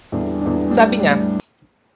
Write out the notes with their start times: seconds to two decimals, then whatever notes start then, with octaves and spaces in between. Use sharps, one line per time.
0.12 E2 D3 G3 D4
0.41 E2 D3 G3 D4
0.70 A2 G3 D4
0.99 A2 G3 D4